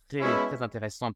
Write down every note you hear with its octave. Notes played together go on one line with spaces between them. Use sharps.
B2 G#3 C#4 E4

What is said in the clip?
très, très intéressantes,